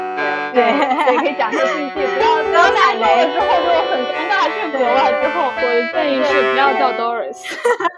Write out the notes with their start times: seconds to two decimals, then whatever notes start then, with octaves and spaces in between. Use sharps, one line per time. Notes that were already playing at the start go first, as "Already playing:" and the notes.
Already playing: G2 F#4
0.16 D3
0.53 D3
0.89 D3
1.25 F#3
1.61 F#3
1.96 F#3 G4
2.20 A4
2.33 F#3
2.45 G4
2.64 B4
2.68 F#4 A4
3.04 E3 B4
3.40 F#4 D5
3.51 C5
3.63 B4
3.73 D4 C5
4.13 D3
4.48 A3
4.85 D4 D5
4.96 C5
5.06 D5
5.20 A3 D5
5.57 E4 E5
5.93 C3 C5
6.29 C3 G4
6.64 A3 F#4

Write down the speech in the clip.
对对对，可以讲一下禁忌，不要 不要大家用了之后就很尴尬。去国外之后，我的建议是不要叫 Doris。